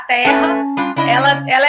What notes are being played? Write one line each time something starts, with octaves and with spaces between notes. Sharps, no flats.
A3 C#4 B4 C#5 A5
G3 D4 F4
C#3 D4 E4 D#5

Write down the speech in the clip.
terra, ela, ela